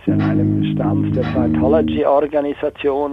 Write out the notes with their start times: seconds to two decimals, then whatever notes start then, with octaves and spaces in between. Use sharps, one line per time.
0.07 G#1
0.34 G#2
0.59 G#1
0.84 G#2
1.09 D#2
1.36 D#2
1.61 D#2